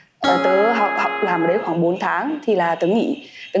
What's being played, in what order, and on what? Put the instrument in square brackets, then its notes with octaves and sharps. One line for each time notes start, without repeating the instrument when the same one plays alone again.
[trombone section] A#2 G#4 [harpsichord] C#4 [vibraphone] G#5 E6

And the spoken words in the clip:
Ờ, tớ học, học làm ở đấy khoảng 4 tháng thì là tớ nghỉ tớ